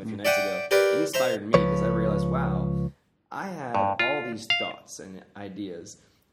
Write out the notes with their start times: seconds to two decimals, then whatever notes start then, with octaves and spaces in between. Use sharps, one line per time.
0.25 D5 E5 F#5 G5 D6 D#6
0.71 G4 A#4 B4 D5 C6
1.14 C5 E5 A#5 C6
1.54 C#2 F3 B4 C#5
3.75 G2
3.99 F4
4.50 F5